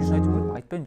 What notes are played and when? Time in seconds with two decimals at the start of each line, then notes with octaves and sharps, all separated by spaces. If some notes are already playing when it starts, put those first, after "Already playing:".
Already playing: F2 D#3 G#4
0.27 F#4
0.34 G#4